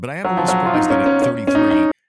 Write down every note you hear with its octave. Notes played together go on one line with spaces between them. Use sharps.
F#3
F3
F#3
F4
D#4
C#4
C#4
C#4
C#4
D#4
D#4